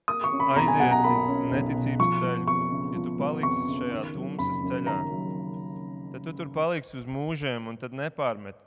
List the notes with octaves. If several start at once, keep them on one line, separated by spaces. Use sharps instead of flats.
A#3 D#6
C#6
C#4
B5
B1 A#5
G#5
B2 F#5
A#5
A#3 B5
C#4
B1
B2
F3 C#6
B3
F2 C#6
C#3
F3
B3
F2 C#6
C#3
D#3
F#3
F#1 B5
F#2
D#3 A#5
F#3